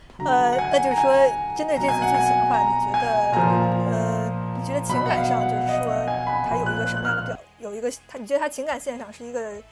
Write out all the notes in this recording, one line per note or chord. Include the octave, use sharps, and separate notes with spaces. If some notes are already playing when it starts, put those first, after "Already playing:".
D3 F#3 A#5
F#5
G#5
A#5
G#5
B2 F#3 A#5
G#5
F#5
G#5
A#5
G#5
A#2 F3 A#5
B2 F#3 B5
F#5
F5
F#5
D#5
F#5
G#5
B5
A#2 B5
F3
F#6
F#6
F#6
F6